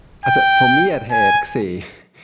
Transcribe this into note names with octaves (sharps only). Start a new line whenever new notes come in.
G5
G#5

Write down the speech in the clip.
also von mir her gesehen,